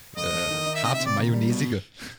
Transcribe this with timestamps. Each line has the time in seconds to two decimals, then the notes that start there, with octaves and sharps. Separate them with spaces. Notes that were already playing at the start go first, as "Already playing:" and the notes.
0.17 F2 D#5
0.33 F2
0.50 D#3
0.66 D#4
0.75 E5
0.84 C3 D#5
0.94 E5
1.00 C3
1.06 D5
1.17 D#3
1.33 G3
1.50 B2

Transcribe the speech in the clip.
äh, harte Mayonnaisige.